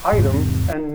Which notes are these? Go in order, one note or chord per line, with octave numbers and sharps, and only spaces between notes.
E2 G#2 C3